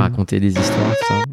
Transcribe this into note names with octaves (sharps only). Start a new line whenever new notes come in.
A2 F#3 C4 D#4 C#5
A#4 A#5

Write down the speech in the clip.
raconter des histoires, tout ça.